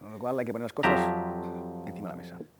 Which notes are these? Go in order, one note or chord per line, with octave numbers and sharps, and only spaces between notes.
F2 F3 F#3 G4 E5 A#5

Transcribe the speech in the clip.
Con lo cual hay que poner las cosas encima de la mesa